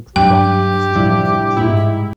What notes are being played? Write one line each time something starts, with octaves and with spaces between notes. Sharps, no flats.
G2 F#3 C#4 D4 G4 G5
A2 C3 F3 G3 D4 E4
G#2 E4